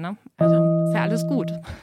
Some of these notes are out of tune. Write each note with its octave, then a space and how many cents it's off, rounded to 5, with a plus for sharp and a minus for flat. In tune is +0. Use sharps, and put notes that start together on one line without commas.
E3 +15 D#5 +0